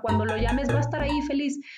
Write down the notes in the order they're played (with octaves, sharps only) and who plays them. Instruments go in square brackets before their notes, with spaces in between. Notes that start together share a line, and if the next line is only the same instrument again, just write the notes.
[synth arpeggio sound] G2 A#5
G#5
G1
G#5
A#2 G#5
A#1
A#5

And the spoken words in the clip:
cuando lo llames, va a estar ahí feliz.